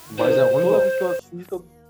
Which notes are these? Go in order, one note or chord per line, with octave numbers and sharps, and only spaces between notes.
C5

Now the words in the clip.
Mas eu, é ruim. Toda vez que eu assisto.